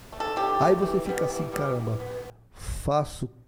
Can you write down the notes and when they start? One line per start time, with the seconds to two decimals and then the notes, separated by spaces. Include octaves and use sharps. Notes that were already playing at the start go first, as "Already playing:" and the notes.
0.12 A3
0.20 A4
0.36 D3 G4
0.60 A3
0.82 E3
1.06 G3 B3
1.30 E3
1.52 G3 B3
1.76 E3
2.00 B3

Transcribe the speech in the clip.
Aí você fica assim, caramba, faço